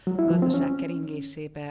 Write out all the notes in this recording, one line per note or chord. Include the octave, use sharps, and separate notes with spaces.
F#3
E4
F3
C4
C#4